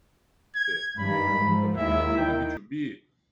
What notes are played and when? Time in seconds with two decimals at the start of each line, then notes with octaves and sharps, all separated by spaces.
0.55 G#6
1.00 G2 D#3 B5
1.34 G#2 F3
1.78 D#2 G#3 E4 E5
2.18 D#3 G5